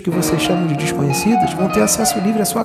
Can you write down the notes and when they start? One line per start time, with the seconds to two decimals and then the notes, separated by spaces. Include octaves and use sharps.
0.11 D3 F#3 A#3 D#4 A#4
0.28 D5
0.44 F5
0.77 F#2 F3 A#3 D4
1.10 G#5
1.21 G#5
1.32 F#5
1.42 F2 D#3 F5
1.59 D#5
1.70 D#5
1.75 D5
2.00 F#5
2.08 F2 D3 F#3 F5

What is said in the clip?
que vocês chamam de desconhecidas vão ter acesso livre à sua